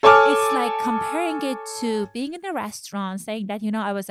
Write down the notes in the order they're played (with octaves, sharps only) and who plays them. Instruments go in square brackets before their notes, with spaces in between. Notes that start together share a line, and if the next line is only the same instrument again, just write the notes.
[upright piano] A4 C#5 G#5 A5 D6 F6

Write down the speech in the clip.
It's like comparing it to being in a restaurant, saying that, you know, I was